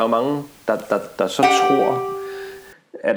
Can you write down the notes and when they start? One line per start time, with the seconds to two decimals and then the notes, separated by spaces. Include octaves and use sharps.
1.43 G4 F#5